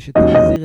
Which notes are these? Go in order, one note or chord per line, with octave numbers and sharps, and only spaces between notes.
E1 D#2 D#3 F#3 C#4 D#5
D#5